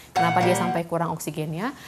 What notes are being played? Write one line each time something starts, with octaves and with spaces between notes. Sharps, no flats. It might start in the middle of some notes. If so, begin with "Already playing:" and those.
A#2 F#5
G3 A#3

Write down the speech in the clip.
Kenapa dia sampai kurang oksigennya?